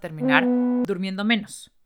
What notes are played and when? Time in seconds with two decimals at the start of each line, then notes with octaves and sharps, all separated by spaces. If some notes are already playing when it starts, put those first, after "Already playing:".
0.20 B3
0.25 C4
0.40 B3